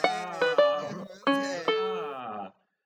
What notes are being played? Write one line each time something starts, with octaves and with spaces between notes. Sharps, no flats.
F#5
B4
D5
C#4
A4